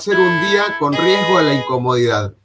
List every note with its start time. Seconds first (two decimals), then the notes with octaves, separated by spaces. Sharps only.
0.11 E4 A4 G#6
0.92 G#4 B4 D#5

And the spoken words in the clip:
ser un día con riesgo a la incomodidad.